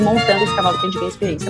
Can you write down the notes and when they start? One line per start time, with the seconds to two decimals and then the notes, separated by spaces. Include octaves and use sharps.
0.15 F5
0.26 F5
0.36 A#5
0.47 D#6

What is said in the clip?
montando esse cavalo que a gente ganha experiência.